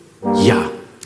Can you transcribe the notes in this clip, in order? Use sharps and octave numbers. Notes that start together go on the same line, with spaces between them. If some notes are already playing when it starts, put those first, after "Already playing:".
G2 G3 A#3 G4 A#4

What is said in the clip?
Ja.